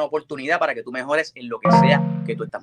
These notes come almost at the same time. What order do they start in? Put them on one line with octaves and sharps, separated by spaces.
F3 A3 D3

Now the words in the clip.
una oportunidad para que tú mejores en lo que sea que tú estás